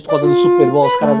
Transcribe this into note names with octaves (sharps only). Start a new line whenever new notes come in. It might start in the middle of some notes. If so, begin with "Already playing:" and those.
D5
F4
B4
A3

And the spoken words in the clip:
por causa do Super Bowl, os caras